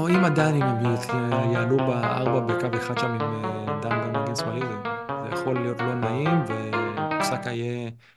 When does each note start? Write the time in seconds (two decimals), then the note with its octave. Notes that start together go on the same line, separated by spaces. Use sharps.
0.10 E4
0.14 B3 F4
0.38 B2
0.61 G3
0.85 B2
1.09 A#3
1.32 C3
1.55 F3
1.79 C3
2.03 G#3
2.26 A#2
2.49 F3
2.73 B3
2.97 A#3
3.20 D3
3.44 F#3
3.67 D3
3.91 G#3 E4
4.14 C#3
4.39 E3
4.61 B3
4.85 A#3
5.09 C#3
5.32 F3
5.56 C#4
5.79 A#3 F#4
6.03 A2
6.26 F3 G4
6.50 C#4
6.73 A#3 F4
6.97 D#3
7.11 D#4
7.20 G3 E4